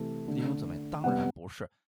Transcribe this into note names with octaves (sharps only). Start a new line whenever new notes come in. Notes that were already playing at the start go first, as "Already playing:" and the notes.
Already playing: C3 E3 A3
D3 A3
C3 G3 B3 F#5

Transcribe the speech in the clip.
弟兄姊妹，当然不是，